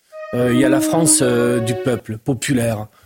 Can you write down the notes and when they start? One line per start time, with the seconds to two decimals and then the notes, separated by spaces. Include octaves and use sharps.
0.11 D#5
0.49 D#4
1.15 C#5
1.56 F#4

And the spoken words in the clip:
Euh, il y a la France euh, du peuple populaire.